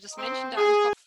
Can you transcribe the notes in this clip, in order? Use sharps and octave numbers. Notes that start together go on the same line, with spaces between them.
C4
G#4